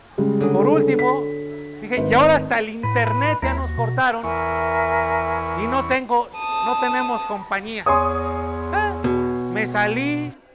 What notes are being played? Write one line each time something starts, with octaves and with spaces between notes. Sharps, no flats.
C#3 G3 G#3
D3 F#3 G#4
B6
G#1 B4
A2 B4
B4
D#2 F#3 E4 A#4
F#4
B2
E2 A#4 E5 G#5 C#6
A5 D#6
E2 C#5 G#5 C6 D#6
B2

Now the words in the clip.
por último, dije, y ahora hasta el internet ya nos cortaron y no tengo no tenemos compañía. Ah, me salí,